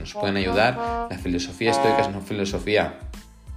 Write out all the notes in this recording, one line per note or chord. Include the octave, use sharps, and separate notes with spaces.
G#3
A#3
A#3
C#3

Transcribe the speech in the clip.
nos pueden ayudar. La filosofía estoica es una filosofía